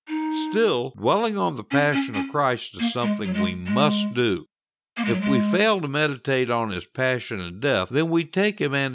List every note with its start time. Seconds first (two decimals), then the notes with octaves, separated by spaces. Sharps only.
0.08 D#4
1.71 C#4
1.93 C#4
2.14 C#4
2.79 A#3
3.02 G#3
3.25 F#3
3.34 G#3
3.67 G#3
4.97 A#3
5.05 G#3
5.13 F#3
5.21 G#3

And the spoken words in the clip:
Still, dwelling on the Passion of Christ is something we must do. If we fail to meditate on his passion and death, then we take him and